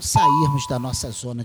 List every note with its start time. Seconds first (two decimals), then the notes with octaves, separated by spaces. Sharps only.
0.16 A5
0.22 B5
0.29 C#6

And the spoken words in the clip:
sairmos da nossa zona